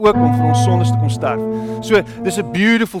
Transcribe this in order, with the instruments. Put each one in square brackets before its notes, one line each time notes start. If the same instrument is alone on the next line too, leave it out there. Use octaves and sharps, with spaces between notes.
[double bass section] A2 B3
A#2 A3
A#2 A#3